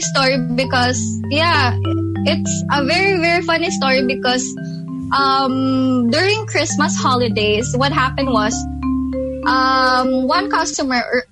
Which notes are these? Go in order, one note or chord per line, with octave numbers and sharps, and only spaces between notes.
E3
E3
G2
A3
G2
G2
E4
G3
E3
E4
E3
E4
G3
G4
C4
E3
C4
G4
A2
A2
A2
A2
G3
A2
D2
D3
D2
C4
D2
C4
C5
D4
C5
C5
D4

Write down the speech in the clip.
story because yeah, it's a very very funny story because um during Christmas holidays, what happened was um one customer